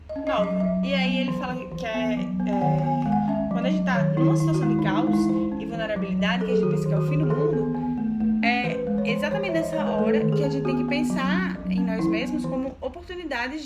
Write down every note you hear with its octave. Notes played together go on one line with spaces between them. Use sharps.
D#5
C#4
D#5
F#3
D#5
F#3 E5
F#3
B3
E3
E3
E3
B3
F#3
B3
G#5
D#3 F#5
G#5
B3
G#3 G#5
F#5
C#4 E5
F#3
D#5
F#3
D#3 C#5
D#3 E4
D#3 E4
F#4
G#3 E4
D#4
E3
E4
G#3
E4
E3 E4
C#4
E3
F#3
F#3
F#3 A4
G#4
D#3 F#4
D#3
F#4
D#3
G#4
E3 A4
B3
B3
A3
A3
C#4
E3 B4
G#3
C#5
E3
E3 C#5
E5
E3
D#5
G#3 C#5
B4
A3 A4
D#3
G#4
C#4
B3 F#4
B3
F#3
C#4
F#3
C#4
E3 E4
B3
E3